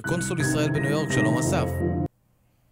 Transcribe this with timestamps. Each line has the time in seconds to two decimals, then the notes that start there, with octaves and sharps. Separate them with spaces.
0.04 C2 F#6
0.39 C3 D#3 G#6
0.75 C2 A#6
1.10 C3 D#3 A#6
1.44 F2
1.80 D3 F3